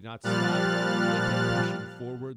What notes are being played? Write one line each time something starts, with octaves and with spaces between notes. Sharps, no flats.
A#2 F3 G3 F6 F#6 A6